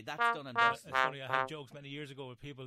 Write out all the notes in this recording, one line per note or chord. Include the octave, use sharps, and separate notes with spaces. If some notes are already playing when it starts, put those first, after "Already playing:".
A#3
A#3
C3
C3